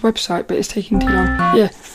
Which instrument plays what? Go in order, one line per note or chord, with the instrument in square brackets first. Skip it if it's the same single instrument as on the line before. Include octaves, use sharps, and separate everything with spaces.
[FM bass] E1 [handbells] C4
[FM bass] B1 [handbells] E6 A6
[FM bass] B1
[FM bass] F3 [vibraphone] F5 C#6 [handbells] F#6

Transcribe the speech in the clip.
website but it's taking too long. Yeah,